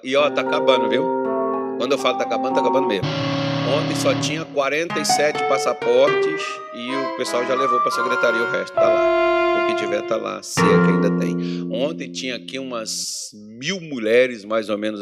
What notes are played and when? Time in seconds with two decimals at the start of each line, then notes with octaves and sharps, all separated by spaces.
0.19 C3
0.46 A#4
1.25 A3
1.53 G#5
1.99 G4
2.19 C4
2.50 F#3
3.03 D#3 C#4
4.90 G#3
5.09 F#5
5.35 A4
5.82 A#4
6.07 G4
6.38 D#5
6.89 E4 C5
7.26 G#3 E4
7.55 D#5 D6
7.92 F#3 C6 F6
8.77 F4 E5
10.57 F2 A#4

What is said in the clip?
E ó, tá acabando, viu? Quando eu falo tá acabando, tá acabando mesmo. Ontem só tinha 47 passaportes e o pessoal já levou para a secretaria o resto. Está lá. O que tiver está lá, se é que ainda tem. Ontem tinha aqui umas mil mulheres, mais ou menos.